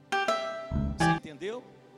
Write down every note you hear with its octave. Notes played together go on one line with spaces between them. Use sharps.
G4
E5
D#1 C#2
E3 G4 D5 G#5